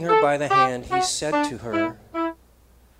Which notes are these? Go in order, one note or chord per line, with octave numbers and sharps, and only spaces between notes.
A4
G4
F#4
D4
E4
E4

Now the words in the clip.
her by the hand, he said to her,